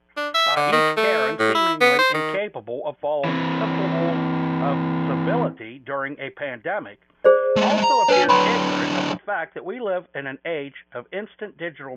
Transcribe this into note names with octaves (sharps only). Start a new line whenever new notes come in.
D4
E5
D3
D#3
A3
A2
E4
B3
C5
D#3
E3 C4
G#4 C5 D5
G#3 A3
A#5
D4 B4 C#5 G#5
D3 F#3 G5 B5 C6